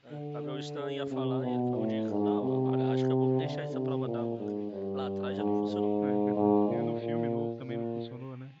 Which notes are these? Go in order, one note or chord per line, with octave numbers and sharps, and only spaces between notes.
D3
D3
C#3
C3
B2
A2
G#2
C3
D3
C3
A#2
G#2
G2
G#2
G#2
G#2
A#2
A#2
A#2